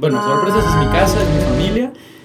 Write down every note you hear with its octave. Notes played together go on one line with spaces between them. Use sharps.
G#3 F#6
D#1 G#1 D3 F#5 G6
E3 F#3 D4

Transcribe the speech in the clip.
Bueno, Sorpresas es mi casa, es mi familia.